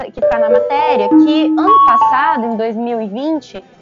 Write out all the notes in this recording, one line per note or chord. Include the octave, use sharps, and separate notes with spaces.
D5
B4
A5
D#4
C#6
A5